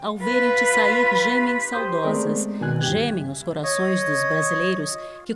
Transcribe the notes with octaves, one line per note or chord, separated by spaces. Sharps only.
F4 B4
G4 C5 C6 D#6 G6
G#3 A3 B3 C4 A#4 D5
B2 D#3 G#5 F#6
D2 G2 G4 G#6
C#5 D#5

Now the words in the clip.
ao verem-te sair, gemem saudosas, gemem os corações dos brasileiros, que